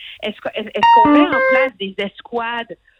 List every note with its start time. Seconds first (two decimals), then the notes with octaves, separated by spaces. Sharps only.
0.83 A#5
1.05 D4
1.32 C5